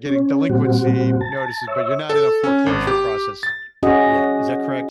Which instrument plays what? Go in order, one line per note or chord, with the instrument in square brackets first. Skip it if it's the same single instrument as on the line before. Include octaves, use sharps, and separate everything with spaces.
[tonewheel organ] C#4
A#2 G3 C4 F#4
A5
C#5 E5
[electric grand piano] A4
C#4
G#1
G4
A6
[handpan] C#4 F#4 G#4 D#5